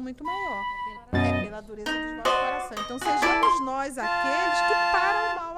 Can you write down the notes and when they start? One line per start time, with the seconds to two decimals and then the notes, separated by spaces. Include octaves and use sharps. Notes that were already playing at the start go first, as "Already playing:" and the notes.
0.25 B5
1.13 F#2 B2 D#5 A6
1.86 D#4
2.25 F#4 C5 D5 D#5
2.77 D#5
3.01 F#4 G#4
3.22 E4 D5 A5
3.43 C6
4.02 F4 A5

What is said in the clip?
muito maior. É pela, é pela dureza dos vossos corações. Então, sejamos nós aqueles que param o mal